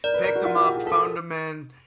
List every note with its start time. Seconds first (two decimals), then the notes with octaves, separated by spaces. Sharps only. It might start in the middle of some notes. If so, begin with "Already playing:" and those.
0.04 A#4 D5
0.14 B4
0.24 A#4 D5
0.35 F#4
0.45 F4 F#5
0.56 F#4
0.66 G4 F#5
0.76 G#4
0.87 A4 A#4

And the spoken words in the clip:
picked them up, phoned them in,